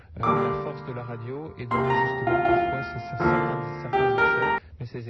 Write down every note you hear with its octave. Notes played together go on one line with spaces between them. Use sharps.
D3 G3 A#3 D6
C3 A#3 C6
A#5
F4
F4
D3 F3 A#3
G4
A#4
A#5